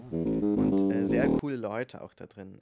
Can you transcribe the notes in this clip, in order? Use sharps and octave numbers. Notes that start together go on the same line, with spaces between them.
E2
A1
G#2
G#1
G2
G2
A1
D#1